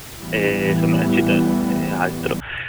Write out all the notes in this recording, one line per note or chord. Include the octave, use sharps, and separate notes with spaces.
A2 E3 G3 B3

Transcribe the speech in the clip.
eh, insomma, la città è altro.